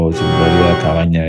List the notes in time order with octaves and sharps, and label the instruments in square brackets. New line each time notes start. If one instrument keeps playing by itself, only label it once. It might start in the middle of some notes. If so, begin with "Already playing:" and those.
[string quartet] B2 D#3 F#3 [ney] F#4 [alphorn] G4 [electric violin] F#5 C#6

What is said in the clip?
txiluraria kabaina